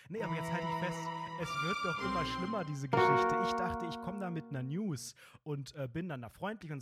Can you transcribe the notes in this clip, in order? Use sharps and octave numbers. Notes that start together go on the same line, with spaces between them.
E3 A#5 B5
D6 F6
B1 C4 C6
A#3 F#4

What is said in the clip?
Nee, aber jetzt halte ich fest, es wird doch immer schlimmer, diese Geschichte. Ich dachte, ich komme da mit einer News und äh, bin dann da freundlich und